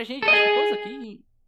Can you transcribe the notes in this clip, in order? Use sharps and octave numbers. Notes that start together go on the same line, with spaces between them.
A4
D#5
G#4